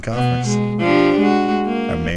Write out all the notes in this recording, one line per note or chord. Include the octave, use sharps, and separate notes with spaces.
B2 B3
G#3
F3 D4 G4
G#3 F#4
A#3